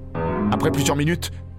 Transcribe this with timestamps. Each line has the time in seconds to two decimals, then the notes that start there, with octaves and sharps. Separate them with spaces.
0.15 E2
0.26 F#2
0.36 G#2
0.46 A2 C#3 F#3 C#4
0.67 C3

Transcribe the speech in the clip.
Après plusieurs minutes,